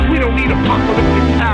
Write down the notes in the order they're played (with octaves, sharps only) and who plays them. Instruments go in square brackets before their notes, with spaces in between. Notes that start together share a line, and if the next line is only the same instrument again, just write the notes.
[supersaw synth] D3 G3 B3 E4 A4